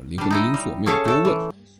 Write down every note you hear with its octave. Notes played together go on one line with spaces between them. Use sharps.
G3 D4
D#4 E4 D#5
G3
C#4 G#4 A4 C#5 E5 F5
A3 A4
E3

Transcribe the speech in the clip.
离婚的因素我没有多问，